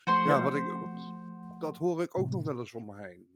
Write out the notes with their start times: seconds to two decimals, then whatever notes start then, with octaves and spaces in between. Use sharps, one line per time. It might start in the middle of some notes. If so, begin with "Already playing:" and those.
0.07 F3 A3 F#4 C5 C6
2.17 A2 C3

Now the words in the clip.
Ja, wat ik, dat hoor ik ook nog wel eens om me heen.